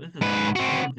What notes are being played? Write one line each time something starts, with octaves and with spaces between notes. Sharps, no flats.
G#2 B4
C4 F#4